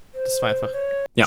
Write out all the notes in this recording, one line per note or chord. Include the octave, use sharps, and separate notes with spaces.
C5
C#5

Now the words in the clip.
Das war einfach ja.